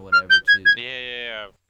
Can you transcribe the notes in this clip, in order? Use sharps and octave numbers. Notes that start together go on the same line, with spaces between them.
F6
G6
G#6
G#6